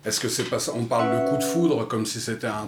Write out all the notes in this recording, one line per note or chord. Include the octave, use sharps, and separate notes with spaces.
C#4 B4 E5 F#5 C#6